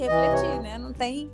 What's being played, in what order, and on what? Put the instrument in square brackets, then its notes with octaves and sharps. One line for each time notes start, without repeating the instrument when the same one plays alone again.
[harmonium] E3 D#5
C3
C#5
E3